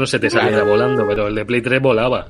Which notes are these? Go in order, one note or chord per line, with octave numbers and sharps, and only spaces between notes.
D4
F4
F#4
G#4